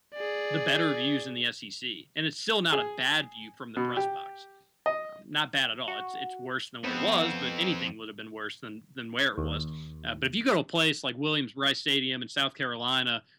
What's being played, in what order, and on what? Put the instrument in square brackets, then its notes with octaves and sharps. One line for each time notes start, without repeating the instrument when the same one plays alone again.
[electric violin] G#4 D5
[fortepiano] G#4
B2
G4
D#5
[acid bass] F#4
[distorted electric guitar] F2 C4 [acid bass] B3
[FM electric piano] D#2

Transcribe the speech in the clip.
the better views in the SEC, and it's still not a bad view from the press box. Um, not bad at all. It's it's worse than what it was, but anything would have been worse than than where it was. Uh, but if you go to a place like Williams Brice Stadium in South Carolina